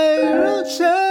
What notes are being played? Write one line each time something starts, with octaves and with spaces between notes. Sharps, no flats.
C5
D#4
D#5
C#4
D#5